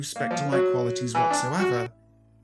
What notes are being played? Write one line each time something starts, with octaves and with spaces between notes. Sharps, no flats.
A#3
F3
F#3
E3
D4
F#4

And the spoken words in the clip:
spectre like qualities whatsoever.